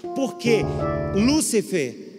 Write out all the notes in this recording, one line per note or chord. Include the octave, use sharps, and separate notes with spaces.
F4
D3 F#4 G#4
F1 D2
E4 D5 E5